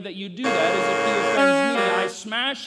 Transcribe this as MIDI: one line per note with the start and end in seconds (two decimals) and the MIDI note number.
0.44 1.35 45
0.44 1.35 49
0.44 1.35 58
0.44 1.35 73
1.36 1.73 61
1.75 2.05 54
1.75 2.05 55
1.75 2.05 58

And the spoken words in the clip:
that you do that is if he offends me, I smash